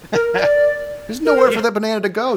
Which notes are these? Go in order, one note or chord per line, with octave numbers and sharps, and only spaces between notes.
A#4
D5
A#4
C5